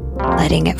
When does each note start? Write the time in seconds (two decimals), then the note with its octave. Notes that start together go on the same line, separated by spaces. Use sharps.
0.20 G3
0.24 C3
0.28 F2
0.32 A#3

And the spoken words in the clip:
letting it